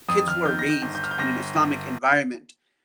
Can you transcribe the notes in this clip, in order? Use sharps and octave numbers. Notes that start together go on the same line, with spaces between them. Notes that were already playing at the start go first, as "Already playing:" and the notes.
F2 D#6
F6
D#3 G6
A#6
G6
G1
G6
F6
G6
G1 A#6
G1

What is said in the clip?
kids who are raised in an islamic environment